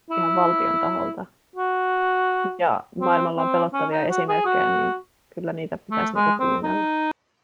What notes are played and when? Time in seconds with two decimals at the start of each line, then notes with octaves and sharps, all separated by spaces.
0.11 E4
1.56 F#4
3.01 C4
3.37 C4
3.74 C#4
3.92 D#4
4.10 F#4
4.29 G#4
4.46 F#4
5.91 A3
6.16 G#3
6.40 C4
6.64 D#4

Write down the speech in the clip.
ihan valtion taholta. Ja maailmalla on pelottavia esimerkkejä, niin kyllä niitä pitäisi niinku kuunnella.